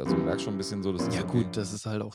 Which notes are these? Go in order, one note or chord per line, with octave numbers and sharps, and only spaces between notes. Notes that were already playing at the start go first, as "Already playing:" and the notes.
F#2 C#3 E3 G3
A#1 A#2 A#3 C#4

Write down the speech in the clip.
Also man merkt schon ein bisschen so, das ist ja, gut, das ist halt auch